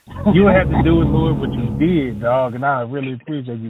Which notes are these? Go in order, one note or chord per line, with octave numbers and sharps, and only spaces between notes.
F1 C#2